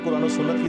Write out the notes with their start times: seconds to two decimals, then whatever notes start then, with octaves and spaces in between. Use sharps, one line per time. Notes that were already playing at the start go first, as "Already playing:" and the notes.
Already playing: G3 B3 D4
0.12 G4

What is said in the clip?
قرآن و سنت کی